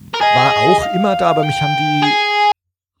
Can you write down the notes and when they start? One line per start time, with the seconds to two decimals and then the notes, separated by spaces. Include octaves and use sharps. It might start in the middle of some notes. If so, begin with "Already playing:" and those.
0.14 A#4
0.20 G#4 D#5
0.82 F5
1.43 G5
2.03 G#4 G#5